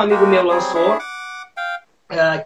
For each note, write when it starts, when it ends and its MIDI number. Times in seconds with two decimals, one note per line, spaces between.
0.10 0.41 56
0.10 0.41 58
0.10 0.41 66
0.10 0.41 67
0.50 0.73 54
0.50 0.73 55
0.50 0.73 60
0.50 0.73 68
0.74 0.98 62
0.74 0.98 64
0.74 0.98 68
0.99 1.42 78
0.99 1.42 86
1.57 1.75 77
1.57 1.75 79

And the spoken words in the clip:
amigo meu lançou, uh,